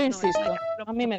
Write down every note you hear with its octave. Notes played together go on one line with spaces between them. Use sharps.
A5
D#5
E5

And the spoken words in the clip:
no, insisto, no hay que hacerlo a mí me